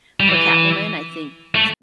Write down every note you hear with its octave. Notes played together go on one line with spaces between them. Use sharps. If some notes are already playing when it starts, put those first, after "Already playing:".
G3
E3
A3